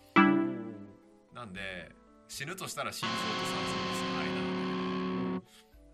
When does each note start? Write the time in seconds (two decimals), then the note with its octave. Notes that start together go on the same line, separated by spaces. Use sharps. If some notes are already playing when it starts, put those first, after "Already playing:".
0.16 G3 D4 E4
3.04 F#3 C4